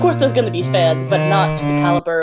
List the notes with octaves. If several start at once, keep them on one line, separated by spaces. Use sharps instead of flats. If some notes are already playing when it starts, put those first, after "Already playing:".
Already playing: A#2
C3
D#3
D3